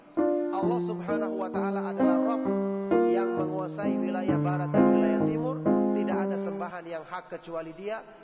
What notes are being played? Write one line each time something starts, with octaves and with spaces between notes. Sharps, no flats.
D4 F4
F3
A#3 D#4
G3
C4 D#4
G3
A#3 F4
D#3
G#3 C4
D3
G#3 C4 F4
D#3
G#3 C4 F4
G3